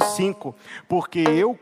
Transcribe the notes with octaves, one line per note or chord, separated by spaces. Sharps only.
G#3
A#3